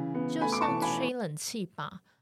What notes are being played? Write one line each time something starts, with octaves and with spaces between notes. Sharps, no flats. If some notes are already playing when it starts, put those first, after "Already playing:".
Already playing: C#3 E3
B3
A3 G#5 B5
D6
A5 C#6
E3
G#5 B5